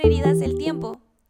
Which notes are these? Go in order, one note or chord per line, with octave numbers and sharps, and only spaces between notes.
E2 A4
E3 G4
E2
E3